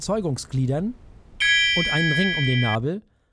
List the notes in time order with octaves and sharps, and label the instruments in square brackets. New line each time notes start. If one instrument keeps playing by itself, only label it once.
[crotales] G#6 B6 C#7 D7 G7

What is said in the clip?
Zeugungsgliedern und einen Ring um den Nabel,